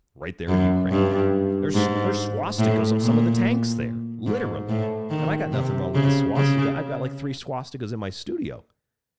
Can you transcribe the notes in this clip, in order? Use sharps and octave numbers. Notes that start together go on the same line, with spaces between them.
F#2
G2
G#2
A2
A#2
G#2
A2
D#3
C3
C#3
C#3